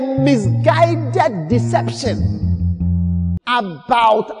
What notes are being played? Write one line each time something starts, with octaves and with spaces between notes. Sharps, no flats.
C#3
A#2
A#2
G#2
F2
G#2
F2
F2
F2